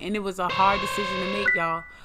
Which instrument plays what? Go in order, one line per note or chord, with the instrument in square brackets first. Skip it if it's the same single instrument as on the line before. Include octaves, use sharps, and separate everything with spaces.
[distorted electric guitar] C5 C#5
[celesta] F#6 B6